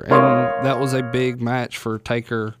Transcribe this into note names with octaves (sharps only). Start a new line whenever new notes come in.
A#4 C#5 F5 C6 D#6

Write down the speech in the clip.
And that was a big match for Taker.